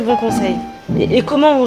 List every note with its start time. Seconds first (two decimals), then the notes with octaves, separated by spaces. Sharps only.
0.09 G#5
0.28 B1 B2 A#3 G5
0.88 E1 E2 D#3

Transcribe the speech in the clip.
bon conseil. Et, et comment on